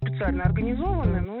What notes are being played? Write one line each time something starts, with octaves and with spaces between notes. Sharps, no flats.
C3
C2 C#4
G#1 F2 C3 E3
G#1 A3 C4
A1 A2
F#1 C2 G2 F3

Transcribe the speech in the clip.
специально организованы, ну,